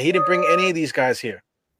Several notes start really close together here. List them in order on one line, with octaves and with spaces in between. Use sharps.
D5 C#5 D#6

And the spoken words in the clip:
He didn't bring any of these guys here.